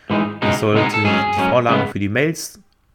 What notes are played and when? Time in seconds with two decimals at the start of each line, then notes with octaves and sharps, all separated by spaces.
0.10 G#2 E3 G#3 D#4
0.42 C#2 B2 G#3 D#4
0.73 C#2 B2 G#3 D#4
0.94 A4
1.05 G#2 F#3 C#4 G#4
1.37 G#2 F#3 C#4
1.69 C#3 G#3 B3